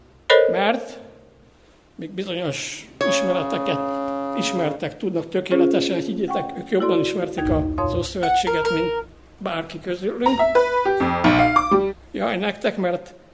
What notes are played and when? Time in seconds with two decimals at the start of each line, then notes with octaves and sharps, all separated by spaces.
0.30 A4 A#4 C5 C#5 D#5 B5
3.01 C#3 C#5
5.51 C#4 F4 G#4 C5
6.28 F#5 G5 C#6
6.80 E4 F#4 A4 D5 C6
7.38 D#2 D#4 G#6
7.78 F2 A#2 C#5 F5 C6 D#6
8.23 F#5
8.47 A#4
8.65 A#4
10.26 A#5
10.39 E5
10.55 B4
10.85 G4
11.00 F2
11.24 B1
11.39 F5
11.56 D6
11.71 G3